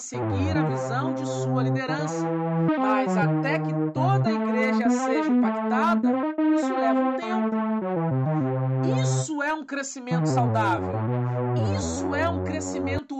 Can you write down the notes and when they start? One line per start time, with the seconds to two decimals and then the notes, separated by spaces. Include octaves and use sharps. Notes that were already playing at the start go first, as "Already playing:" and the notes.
0.14 B2
0.22 A2
0.31 G2
0.40 F#2
0.55 D#3
0.69 C3
1.88 D#3
1.99 D#3
2.09 E3
2.68 D#4
2.77 C4
3.06 F#3
3.22 D#3
3.96 C3
4.26 A3
4.85 B3
4.99 C4
5.15 D#4
5.29 B3
5.44 A3
6.03 B3
6.13 C4
6.23 D#4
6.38 D#4
6.62 C4
7.22 A3
7.52 A3
7.81 F#3
7.96 E3
8.11 C3
8.26 D#3
8.40 C3
10.11 E3
10.20 D#3
10.30 C3
10.39 B2
10.49 A2
10.78 F#2
10.93 A2
11.07 B2
11.59 A2
11.67 G2
11.82 E2
11.96 F#2